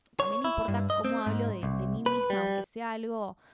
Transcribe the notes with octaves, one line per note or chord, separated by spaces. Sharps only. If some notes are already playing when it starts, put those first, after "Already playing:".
C#5
E4
G2
D#5
C4
G#2
C2
B4
G3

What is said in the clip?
también importa cómo hablo de, mí misma, aunque sea algo